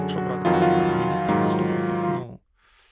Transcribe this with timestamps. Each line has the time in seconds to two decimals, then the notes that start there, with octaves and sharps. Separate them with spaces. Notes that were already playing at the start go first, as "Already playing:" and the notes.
Already playing: F#2 D3 F#3 F#4 G#4
0.18 F#4
0.45 F2 D#3 F#3 F4
0.54 F#4
0.62 F4
1.29 G#2 D#3 F#3
2.03 F4